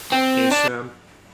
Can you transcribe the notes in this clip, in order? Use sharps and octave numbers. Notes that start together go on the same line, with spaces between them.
C4
D4